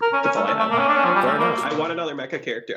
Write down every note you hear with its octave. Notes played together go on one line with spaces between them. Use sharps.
A#4
C#4
C#4
A3
A3
A3
A#3
C#4
D4
C#4
F3
G3
A3
A#3